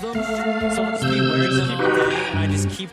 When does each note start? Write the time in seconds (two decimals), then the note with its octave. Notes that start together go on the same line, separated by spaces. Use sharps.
0.15 A3 F5
1.02 C3 E6 G6
1.79 D#4 F#4 G4 B4
2.10 G5 G#5 A#5
2.33 G2